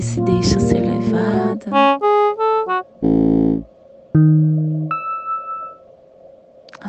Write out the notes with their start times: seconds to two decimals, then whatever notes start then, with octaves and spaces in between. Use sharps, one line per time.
0.02 A#2
0.17 F4
0.47 G3
0.59 A#3
0.81 F4
1.07 A3
1.34 F#4
1.74 C#4
2.02 G#4
2.38 A4
2.68 F#4
3.03 A1
4.15 D#3
4.91 E6